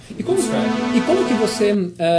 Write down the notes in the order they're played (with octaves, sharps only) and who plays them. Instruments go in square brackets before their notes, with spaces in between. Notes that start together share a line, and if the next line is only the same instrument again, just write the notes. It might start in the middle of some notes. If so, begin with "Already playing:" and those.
[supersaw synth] A3 B3